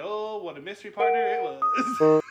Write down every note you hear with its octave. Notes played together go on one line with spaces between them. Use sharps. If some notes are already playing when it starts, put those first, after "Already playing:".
A#4 F#5 D7
D#6
D#3